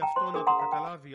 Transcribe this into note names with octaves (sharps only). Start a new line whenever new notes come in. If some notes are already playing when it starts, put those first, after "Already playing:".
G5 A5 A#5
C5 C6
D4 G#4 A#4
F#5 A#5 C6 D#6
F5 A#5
G5